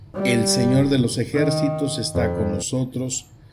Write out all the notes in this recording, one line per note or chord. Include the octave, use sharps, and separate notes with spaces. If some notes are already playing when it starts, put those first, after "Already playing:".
G3
D#3
F2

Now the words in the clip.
El Señor de los ejércitos está con nosotros,